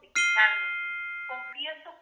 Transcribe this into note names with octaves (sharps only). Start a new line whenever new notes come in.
F6 C7 D#7 G7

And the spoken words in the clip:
de quitarme, confieso